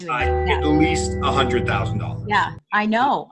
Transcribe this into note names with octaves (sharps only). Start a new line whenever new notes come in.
D#2 F#4 B4 G5 B6
A#1 G2 E3